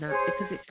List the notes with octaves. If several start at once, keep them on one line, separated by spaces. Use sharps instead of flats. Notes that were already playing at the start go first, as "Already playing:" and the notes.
G#4 C5 C#5